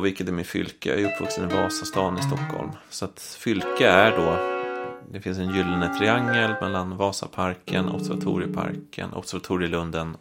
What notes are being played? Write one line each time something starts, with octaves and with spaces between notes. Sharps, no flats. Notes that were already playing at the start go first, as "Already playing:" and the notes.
E5
A4
D#4
C3
C#3
D#3
B3 C#4 F#4 C#5
G4 F5
C#4
C5 G6
D#3 F#3 G#3 D4 G#4 A4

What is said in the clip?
vilket är min fylke, jag är uppvuxen i Vasastan i Stockholm. Så att fylke är då, det finns en gyllene triangel mellan Vasaparken, Observatorieparken, Observatorielunden